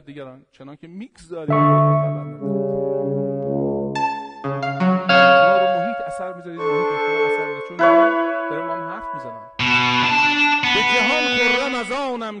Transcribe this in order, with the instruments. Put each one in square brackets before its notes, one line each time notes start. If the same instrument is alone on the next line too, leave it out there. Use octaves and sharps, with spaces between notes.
[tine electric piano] D3 E5 C#6
[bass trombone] C#3 [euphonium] G3
[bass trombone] C#3
[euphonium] C#2
[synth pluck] A5
C#3
F5
F#3
[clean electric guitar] C#5 F5
[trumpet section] D4 C5 C#6 [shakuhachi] A4
[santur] E4 B4 C#5
[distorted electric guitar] B2
D4 A5
B3